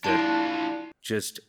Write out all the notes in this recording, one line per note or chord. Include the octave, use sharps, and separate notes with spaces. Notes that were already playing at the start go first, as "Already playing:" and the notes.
D4 E4 F4 A5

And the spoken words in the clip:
that just